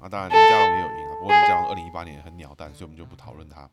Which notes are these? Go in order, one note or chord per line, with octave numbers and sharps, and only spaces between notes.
A4
G#4